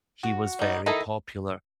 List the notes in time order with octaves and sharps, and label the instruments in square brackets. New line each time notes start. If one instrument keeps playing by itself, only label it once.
[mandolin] F#4
[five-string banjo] G3 D#4
[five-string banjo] D#3 E4 A4 [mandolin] D#4 D#5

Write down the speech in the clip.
He was very popular.